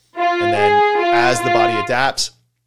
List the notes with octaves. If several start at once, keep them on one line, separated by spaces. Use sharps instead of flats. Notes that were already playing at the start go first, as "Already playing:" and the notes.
F4
G#4
F4
F4